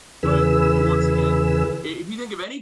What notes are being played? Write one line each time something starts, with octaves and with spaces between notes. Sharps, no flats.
E2 C#3 E3 G#4 B4 E6